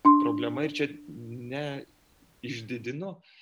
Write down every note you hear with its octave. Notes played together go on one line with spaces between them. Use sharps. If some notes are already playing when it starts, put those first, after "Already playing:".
D4 C6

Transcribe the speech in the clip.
problema ir čia ne išdidino,